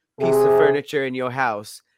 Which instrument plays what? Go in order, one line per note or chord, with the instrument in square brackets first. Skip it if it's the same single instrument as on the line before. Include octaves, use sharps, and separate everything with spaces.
[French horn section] C3 G#4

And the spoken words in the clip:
piece of furniture in your house."